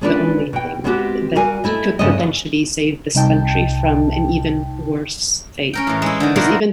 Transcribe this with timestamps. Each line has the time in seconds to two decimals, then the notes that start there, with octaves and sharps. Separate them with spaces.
0.01 G#3 C#4 D4 F4 B4 D5
0.53 B2 G5
0.84 G#3 B3 C4 D#4 F#4 G4
1.35 G3 F#4 A#4 F5 G#5
1.64 A3 E4 D#5
1.99 G2 C#3 A3 C4 E4 D#5
3.15 C2 D#4 G5 A5
5.74 C#4 A#4 G5
5.87 A2 E3
6.02 G#3 E4
6.20 D3 D#3
6.36 B2 D3 D#3 A#3 E4 F4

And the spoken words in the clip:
the only thing that could potentially save this country from an even worse fate. Because even